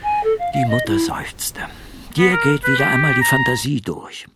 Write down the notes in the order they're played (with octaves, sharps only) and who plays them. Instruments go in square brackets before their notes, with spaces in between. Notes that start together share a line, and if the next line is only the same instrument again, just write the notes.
[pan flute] G#5
A4
F5
F5
D#5
E4
[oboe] B3
A#4
B4
G4
A#5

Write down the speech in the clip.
Die Mutter seufzte. Dir geht wieder einmal die Fantasie durch.